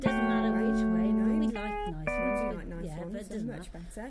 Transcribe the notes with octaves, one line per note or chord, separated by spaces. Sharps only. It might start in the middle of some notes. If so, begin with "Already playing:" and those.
A3 F#4 C#5 G5
G#4
B3 D5